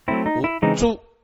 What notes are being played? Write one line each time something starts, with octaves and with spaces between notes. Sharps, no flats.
F#3 A3 C4 E4
D#4
E4
C#3 E3 G#3 C4 D#4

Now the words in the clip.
无诸